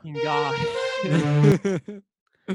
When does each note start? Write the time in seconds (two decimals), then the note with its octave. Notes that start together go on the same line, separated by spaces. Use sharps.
0.13 A#4
0.73 C5
1.11 D3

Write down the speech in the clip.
Thank God. you